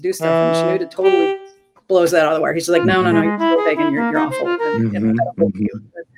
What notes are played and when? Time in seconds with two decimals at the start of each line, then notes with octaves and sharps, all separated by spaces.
0.22 E3
1.04 G4
2.73 F4
2.88 F#4
3.10 G#3
3.23 G#3
3.39 E4
3.57 G#4
3.76 E4
3.96 A#3
4.14 D#4
4.30 C5
4.44 F4
4.59 A#4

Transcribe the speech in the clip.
do stuff, and Shenouda totally blows that out of the water. He's like, no, no, no, mm-hmm. you're still pagan. You're you're awful, and you know, you.